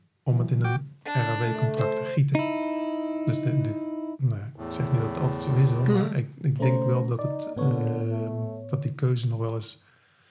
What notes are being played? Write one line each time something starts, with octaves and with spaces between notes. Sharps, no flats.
E3 F#3
F#4 G5 D6
D4
A3
C5
D#4 E4
E2 A2
A3 C#4 C5 A#5
D#4 D5
A2 D3 B3 C#5
A3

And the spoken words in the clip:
om het in een RAW-contract te gieten. Dus de, de, nou ja, ik zeg niet dat het altijd zo is, hoor, maar Mhm. ik, ik denk wel dat, het, ehm, dat die keuze nog wel eens